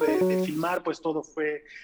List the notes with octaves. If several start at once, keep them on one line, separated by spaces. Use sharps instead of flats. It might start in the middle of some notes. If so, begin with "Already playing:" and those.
A#4
D#4
F#4
F#3